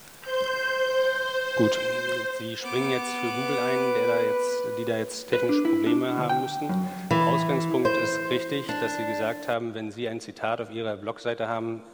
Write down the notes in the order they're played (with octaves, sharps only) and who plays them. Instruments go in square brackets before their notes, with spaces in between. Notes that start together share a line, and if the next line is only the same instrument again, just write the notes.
[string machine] C5 G6
[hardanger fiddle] B3 D6
[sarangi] B4
[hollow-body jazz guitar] B4
D4
E4
D4
D2
G5
F#2
[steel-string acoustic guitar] E3
C5
D4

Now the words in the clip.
Gut, Sie springen jetzt für Google ein, der da jetzt, die da jetzt technische Probleme haben müssten. Ausgangspunkt ist richtig, dass Sie gesagt haben, wenn Sie ein Zitat auf Ihrer Blogseite haben,